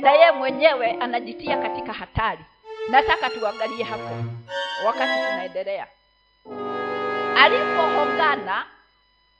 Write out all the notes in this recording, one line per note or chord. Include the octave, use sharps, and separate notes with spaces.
C#5 D5 G5 A#5 C#6 D6
D#4
F4
C4 F4 C5 D5 A5
A4
F6
C#6
A#2
C#5 A#5 F#6 G6 A6
C4 E4 G#6 B6
G2 B2 B3 D#4 G#4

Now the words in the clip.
na yeye mwenyewe anajitia katika hatari. Nataka tuangalie hapo. Wakati tunaendelea alipohongana